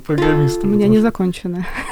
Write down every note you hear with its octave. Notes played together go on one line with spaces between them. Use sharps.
F4 A4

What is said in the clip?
программиста. У меня не закончено.